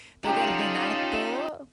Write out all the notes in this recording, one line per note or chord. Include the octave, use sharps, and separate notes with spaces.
C#4 D#4 F4 G4 A4 F#5 A#5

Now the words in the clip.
Tengo que ordenar todo.